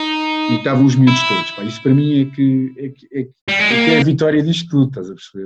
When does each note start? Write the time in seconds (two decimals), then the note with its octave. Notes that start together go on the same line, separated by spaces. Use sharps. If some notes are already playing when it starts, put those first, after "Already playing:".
Already playing: D#4
1.08 E4
3.49 G3
3.60 G#3
3.70 A#3